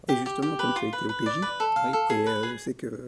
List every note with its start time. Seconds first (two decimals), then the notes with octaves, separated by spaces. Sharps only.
0.09 G4
0.26 G4
0.42 G4
0.59 B4
0.76 F4
0.93 B4
1.09 B4
1.26 D5
1.42 B4
1.60 A4
1.76 F5
1.93 A4
2.10 G#4
2.26 B4
2.43 G#4